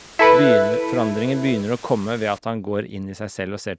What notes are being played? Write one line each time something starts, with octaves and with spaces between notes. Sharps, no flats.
E4 A4 B4